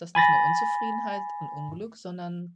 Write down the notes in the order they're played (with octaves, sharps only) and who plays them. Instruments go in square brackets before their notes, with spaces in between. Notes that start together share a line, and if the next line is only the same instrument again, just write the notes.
[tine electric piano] G#5 B5 A6 A#6